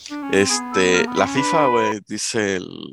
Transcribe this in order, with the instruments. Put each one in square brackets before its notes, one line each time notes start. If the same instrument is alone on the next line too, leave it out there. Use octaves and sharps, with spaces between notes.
[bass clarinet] D4
C#4
C4
[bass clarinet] B3 [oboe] G#4
[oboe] A4
A#4
[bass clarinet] A#3
B3
[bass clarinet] C4 [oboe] B4
[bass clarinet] C#4
[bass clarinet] D4 [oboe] B4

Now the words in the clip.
este, la FIFA, güey, dice el,